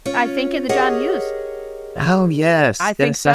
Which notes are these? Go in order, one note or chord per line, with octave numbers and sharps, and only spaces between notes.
C#4 F4 C#5
G4 G#4 A#4 C#5 D#5 F#5